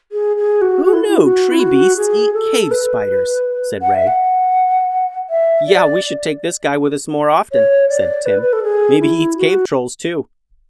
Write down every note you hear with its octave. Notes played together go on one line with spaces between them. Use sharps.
G#4
G#4
F#4
F#4
E4
E4
F#4
E4
F#4
G#4
A4
A4
B4
F#5
E5
F#5
E5
D5
C#5
D5
B4
B4
A4
G#4
E4
F#4